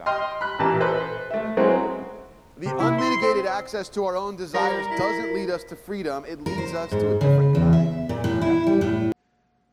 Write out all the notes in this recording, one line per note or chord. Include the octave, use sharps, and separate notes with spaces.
D#5 G5 C6 F6
B5 F#6
A1 A#2 E3 A5
A4 B4 C5
A3 E5
F#3 G#3 C4 C#4 E4 F#4
C3
E4
C6
C4
G3 A#4 A#5
E4
A#4
C5
G#2
C#3
E2
E5
A#2
A2
E4
G3
A2